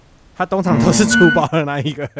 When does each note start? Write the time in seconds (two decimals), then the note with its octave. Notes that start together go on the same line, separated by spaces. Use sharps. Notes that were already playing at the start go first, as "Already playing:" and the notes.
0.65 D2 A#2
1.11 A#3 F#6